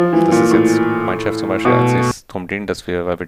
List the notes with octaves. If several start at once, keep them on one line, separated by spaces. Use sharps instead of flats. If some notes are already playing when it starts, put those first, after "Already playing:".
Already playing: F3
E3
A#2
A2
B2